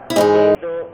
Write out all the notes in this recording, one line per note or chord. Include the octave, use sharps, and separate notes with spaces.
E4
G#2 E3 G#3 D#4